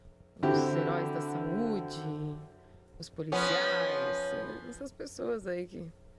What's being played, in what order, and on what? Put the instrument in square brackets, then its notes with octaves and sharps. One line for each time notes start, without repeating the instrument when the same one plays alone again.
[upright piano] D3 C4 E4 F#4 G4
[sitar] F3 B3 C#4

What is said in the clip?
os heróis da saúde, os policiais, né? essas pessoas aí que